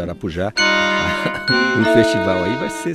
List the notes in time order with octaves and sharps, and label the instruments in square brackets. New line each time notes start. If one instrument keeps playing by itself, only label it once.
[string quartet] G3 D#4 F4 [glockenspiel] F#6 C#7 F#7
[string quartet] A#3 C4 [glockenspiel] F#6
[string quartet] D#4 [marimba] E4 A4 E5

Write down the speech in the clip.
Arapujá. o festival aí vai ser